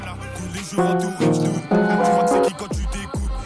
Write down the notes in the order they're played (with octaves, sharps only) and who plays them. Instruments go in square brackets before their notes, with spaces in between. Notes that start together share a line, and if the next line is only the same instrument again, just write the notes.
[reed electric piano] F3 F#4 [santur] F#5
[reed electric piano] A#2 D#3 F3
[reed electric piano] F3 F#3 G#3 [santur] F#5 G#5 A5
[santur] B4 C5 F5
[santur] F#3 B3 G#4 [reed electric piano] C#4